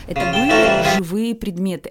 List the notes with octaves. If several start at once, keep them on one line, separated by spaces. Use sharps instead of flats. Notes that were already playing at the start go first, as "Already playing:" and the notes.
C#3 F4
G5 A5
E3 F3 A3 C#4 A4 A#4
E3 F3 G3
C4 E4 F4 G4 G#4